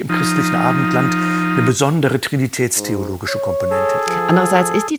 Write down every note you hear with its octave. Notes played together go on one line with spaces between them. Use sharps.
F3 D#4
G#2
C#5
G#4 A4
F3